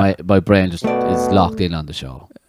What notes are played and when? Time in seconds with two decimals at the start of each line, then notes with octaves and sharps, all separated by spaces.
0.84 B2 A3 D5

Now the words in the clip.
my my brain just is locked in on the show.